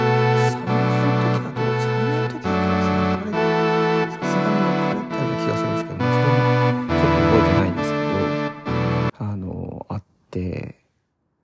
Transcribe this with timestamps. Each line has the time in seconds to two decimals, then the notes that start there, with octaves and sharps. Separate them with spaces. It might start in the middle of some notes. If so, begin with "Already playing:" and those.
Already playing: B2 A3 F#4 A4
0.67 B2 F#3 A3 D4
1.56 B2 A3 F#4 A4
2.44 F#2 F#3 A3 D4
3.33 E3 A3 F#4 A4
4.22 D3 F#3 B3 E4
5.10 E3 A3 E4
6.00 B2 B3 D4
6.88 E2 D3 B3 E4
7.77 D3 A3 D4
8.66 E2 B2 F#3 A3 D4